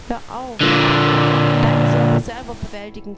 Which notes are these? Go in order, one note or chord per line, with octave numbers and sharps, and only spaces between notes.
A#2 D3